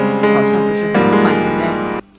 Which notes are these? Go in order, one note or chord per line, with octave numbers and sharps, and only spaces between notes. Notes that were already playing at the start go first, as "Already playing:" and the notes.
Already playing: C#3 G3 G#3 C4 C#4
G#3
G#2 F3 G3 A#3
G#3
G#3